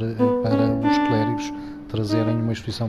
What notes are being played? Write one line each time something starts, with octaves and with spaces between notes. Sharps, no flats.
B3
C#4
D4
D#4